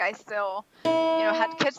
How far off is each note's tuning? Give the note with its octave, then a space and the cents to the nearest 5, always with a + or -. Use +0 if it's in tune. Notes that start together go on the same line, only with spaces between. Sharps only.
E4 -25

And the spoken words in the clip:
I still, you know, had kids